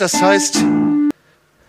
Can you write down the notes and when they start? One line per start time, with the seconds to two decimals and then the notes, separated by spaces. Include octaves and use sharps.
0.14 D4
0.55 A2 E3 D4